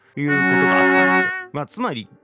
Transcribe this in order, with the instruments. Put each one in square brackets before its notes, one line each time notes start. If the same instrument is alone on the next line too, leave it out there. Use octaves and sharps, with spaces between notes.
[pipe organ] F#3 C#4 [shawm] F#4